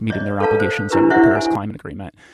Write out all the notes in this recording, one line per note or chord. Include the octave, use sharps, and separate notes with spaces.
C#5 D#5
A4 B4 C#5 F5 A5
C5
D4 E4 G4 A#4 B4
E4 C5 C#5 D#5 E5 F#5
G#5